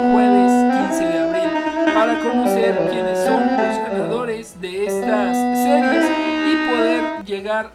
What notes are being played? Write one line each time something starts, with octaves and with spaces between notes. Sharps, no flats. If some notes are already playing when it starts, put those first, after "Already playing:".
Already playing: B3
C4
D#4
E4
E4
D#4
D#4
D#4
E4
D#4
D#4
D#4
B3
G3
G3
F#3
E3
F#3
C4
B3
C4
A3
G3
E3
G3
B3
C4
E4
D#4
E4
D#4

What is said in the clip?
jueves 15 de abril para conocer quiénes son los ganadores de estas series y poder llegar